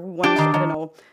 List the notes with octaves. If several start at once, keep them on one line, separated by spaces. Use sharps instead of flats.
D4 G4
D#3
D#3